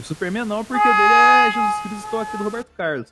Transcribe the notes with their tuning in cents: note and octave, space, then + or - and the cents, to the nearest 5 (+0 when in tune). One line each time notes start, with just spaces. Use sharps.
G#4 +20
G#4 +45